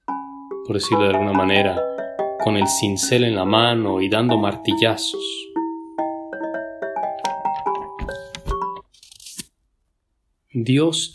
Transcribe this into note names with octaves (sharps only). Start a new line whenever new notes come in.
C#4 G#5 B5
G4
C#6
B4 G#5 B5
E5 G#5
C#4 G#5 B5
D#5 G5
B4 D#5
C#5 E5
G4 D#5 G5
E5 G#5
C#4 G5 A#5
C#4
B4
E4
E4 E5 G#5
E4
G4
E4
E4 D#5 G5
C#5
E4 D#5
C#5 E5
G4 C#5 E5
G#5
D#5 G5
C#5 G5 A#5
G5 A#5
G4 G#5 B5
C#5
G4 C#6
B5